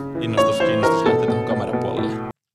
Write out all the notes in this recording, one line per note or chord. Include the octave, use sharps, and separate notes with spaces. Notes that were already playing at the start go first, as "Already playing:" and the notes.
Already playing: C#3
E3
A2 C#5
E3 C5
E3 A#4
B2 A4
B2
B2
B2
A2